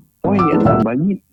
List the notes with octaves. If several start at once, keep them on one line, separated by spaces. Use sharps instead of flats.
G#1
F#5 D6 E6
D#3 F3 G#3 A#3 B3 D4
D2 A#2 G3 E5 F#5 E6